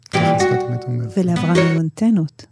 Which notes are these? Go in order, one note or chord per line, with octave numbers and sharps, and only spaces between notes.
A#2 E3 G4
F#4
B3
F#4 A#4 C#5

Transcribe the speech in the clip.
ככה שפת אמת אומרת. ולאברהם היו אנטנות.